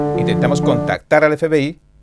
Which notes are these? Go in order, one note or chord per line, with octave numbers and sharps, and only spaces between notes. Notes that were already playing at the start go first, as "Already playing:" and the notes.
Already playing: D3 D4
F3
D3
D4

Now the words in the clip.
intentamos contactar al FBI,